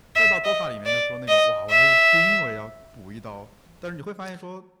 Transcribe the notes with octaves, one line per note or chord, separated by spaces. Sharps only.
E5
D#5
D5
D#5
E5